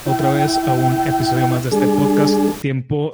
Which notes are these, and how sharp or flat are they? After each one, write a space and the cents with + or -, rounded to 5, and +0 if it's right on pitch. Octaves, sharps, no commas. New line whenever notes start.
E4 +0 G5 -25
G3 +25 D4 +5 G#4 +30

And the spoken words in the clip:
otra vez a un episodio más de este podcast. Tiempo